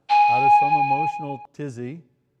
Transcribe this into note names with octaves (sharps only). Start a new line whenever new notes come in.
G#5